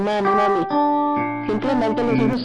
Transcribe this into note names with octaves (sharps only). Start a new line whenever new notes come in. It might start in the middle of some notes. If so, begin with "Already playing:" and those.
G4
D4
A#2
D4
C3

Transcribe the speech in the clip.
mami, mami. Simplemente los hijos